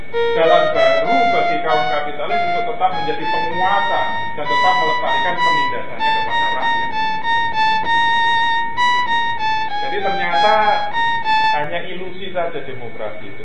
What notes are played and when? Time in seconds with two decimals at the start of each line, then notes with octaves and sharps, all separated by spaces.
0.14 A#4
0.45 D#5
0.76 E5
1.07 F5
1.69 F#5
2.30 F5
2.92 G#5
3.22 A5
3.54 A#5
4.47 B5
5.07 A#5
5.38 B5
6.00 A5
6.31 A#5
6.62 A#5
6.93 A5
7.24 A#5
7.55 A5
7.86 A#5
8.78 B5
9.09 A#5
9.40 A5
9.71 G#5
10.01 G5
10.32 G#5
10.63 G#5
10.94 A#5
11.25 A5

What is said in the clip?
jalan baru bagi kaum kapitalis untuk tetap menjadi penguasa dan tetap melestarikan penindasannya kepada rakyat jadi ternyata hanya ilusi saja demokrasi itu.